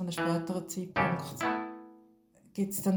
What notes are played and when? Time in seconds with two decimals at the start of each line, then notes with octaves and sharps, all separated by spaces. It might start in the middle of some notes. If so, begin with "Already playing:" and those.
0.18 E3
0.96 G#1 C#3 G4 A4
1.41 A3 B3 E4